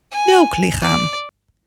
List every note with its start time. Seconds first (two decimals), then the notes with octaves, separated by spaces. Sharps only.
0.11 G#5
0.81 D5